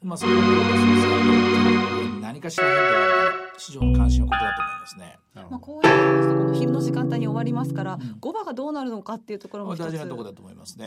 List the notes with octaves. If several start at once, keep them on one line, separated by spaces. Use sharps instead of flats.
G2 A#3 F#4 C6 D#6
F#4 C#5 E5
B1 B3
G5 D#6 F6 F#6 G#6 A6
D#6
C#3 E3 G4 A4